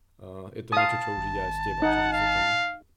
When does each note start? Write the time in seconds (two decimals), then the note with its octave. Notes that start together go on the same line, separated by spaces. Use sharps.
0.73 F5 A5 D#6
1.17 G#1
1.82 D#4 F#5
2.13 F5